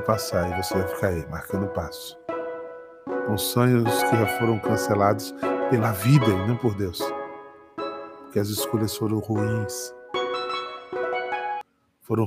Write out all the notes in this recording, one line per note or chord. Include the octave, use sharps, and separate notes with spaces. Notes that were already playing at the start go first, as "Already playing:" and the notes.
Already playing: E4 B4
E5
C#5
G#5
F#5
E4 B4 C#5
E4 B4
E4 B4 E5
C#4 F#4 B4
C#4 F#4 B4 G#5
F#5
E5
F#5
C#4 F#4 B4
C#4 F#4 B4 E5
C#5
E5
E6
B5
E4 G#4 C#5 C#6
E4 G#4 C#5
E4 G#4 C#5 E6
E4 G#4 C#5
F#4 B4
F#4 B4 C#6
E6
E6
C#6
F#4 B4
E5
F#5
G#5